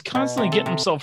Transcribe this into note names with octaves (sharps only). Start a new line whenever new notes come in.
B2
C3
A4
C3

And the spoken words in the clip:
constantly getting himself